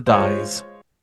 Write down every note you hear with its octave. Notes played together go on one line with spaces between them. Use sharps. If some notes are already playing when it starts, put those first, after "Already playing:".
G#3 F4 C5 C#5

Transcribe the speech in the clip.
Dies.